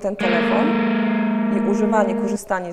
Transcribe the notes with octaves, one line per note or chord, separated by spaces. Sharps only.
G#3 A#3